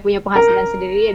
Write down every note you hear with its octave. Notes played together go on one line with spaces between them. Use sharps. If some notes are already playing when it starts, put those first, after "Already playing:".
A#4